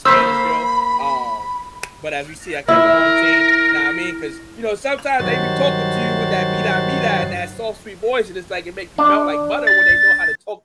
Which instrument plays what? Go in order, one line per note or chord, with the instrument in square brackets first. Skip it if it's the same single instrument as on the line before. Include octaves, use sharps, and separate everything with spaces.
[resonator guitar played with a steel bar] A#3 C5 [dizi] B5 [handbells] E6 G6 B6
[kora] E4 [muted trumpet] A#4
[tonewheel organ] G2 D#3 F#3 F#4 C5 A6
[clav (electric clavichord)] D4
[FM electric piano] A6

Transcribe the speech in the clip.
Spanish girl. Um, but as we see, I kept a home team. Now I mean, because you know sometimes they be talking to you with that mira mira and that soft sweet voice, and it's like it make you melt like butter when they know how to talk